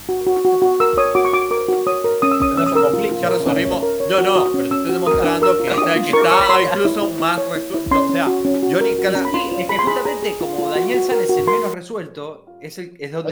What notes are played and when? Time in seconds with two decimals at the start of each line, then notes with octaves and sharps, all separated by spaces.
0.09 F#4
0.27 F#4
0.45 F#4
0.62 F#4
0.80 A#4 E6
0.97 C#5 D#6
1.15 F#4 D6
1.25 C#6
1.33 F#4 D6
1.51 A#4 D6
1.68 F#4
1.87 C#5 D#6
2.04 A#4
2.22 C#4 D#6
2.32 E6
2.40 C#4 D#6
2.57 C#4 E6
2.66 D#6
2.75 A#4 E6
2.93 F4
3.11 F4
3.29 A#4
3.46 C#4
3.65 C#5
3.83 A#4
4.00 C#5
4.18 F#4
4.36 F#4 D#6
4.54 C#4
4.71 C#4 E6
4.89 F#4
5.06 A#4 D#6
5.24 D4
5.42 A#4 E6
5.60 F4
5.74 D6
5.78 D4 D#6
5.96 F4
6.13 A#4 C#6
6.22 D6
6.31 C#5 C#6
6.41 B5
6.49 C#5 C6
6.68 C#5
6.85 E4
7.02 E4
7.20 E4
7.38 C#5
7.56 E4
7.74 E4
7.91 C#4 C6
8.09 C#4
8.27 F#4
8.45 C#4
8.63 F#4
8.81 A#4
8.99 F#4
9.15 C#4 A#5
9.25 B5
9.34 F4 C6
9.52 F4
9.69 G#4 B5
9.79 C6
9.87 G#4 B5
10.05 G#4 A#5
10.23 G#4
10.41 F4
10.59 F4
10.76 F#4
10.94 F#4
11.12 A#4
11.29 F#4
11.48 A#4 C6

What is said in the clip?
¿qué te pasa? ¿Por qué querés pelear? No es un conflicto. Ya resolvimos. No, no, pero te estoy demostrando que que está incluso más resuelto. O sea, Johnny cada. sí, es que justamente como Daniel San es el menos resuelto, es, el, es donde